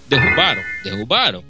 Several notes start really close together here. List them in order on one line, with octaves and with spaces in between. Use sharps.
A6 D#7 C7 B6 F#6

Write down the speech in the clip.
Derrubaram? Derrubaram.